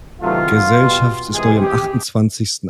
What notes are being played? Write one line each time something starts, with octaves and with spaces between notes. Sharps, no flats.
E2 C3 D#3 F#3 A3 F4
B2 G3
C3 E3 G#3 G#4
G4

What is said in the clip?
Gesellschaft ist, glaube ich, am 28.